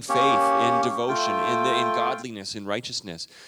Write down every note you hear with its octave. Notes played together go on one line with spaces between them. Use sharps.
A#3 C#4 G4 C#5
A3 F4 G5